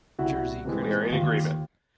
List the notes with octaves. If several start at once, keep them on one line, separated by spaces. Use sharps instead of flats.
C2 E4 F#4
C3 E3 G#3
D#2 F4